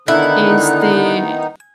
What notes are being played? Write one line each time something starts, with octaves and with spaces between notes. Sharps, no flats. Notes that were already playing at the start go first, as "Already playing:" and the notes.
D3 D#3 B3 D#4 E4 F#6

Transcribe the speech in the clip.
este,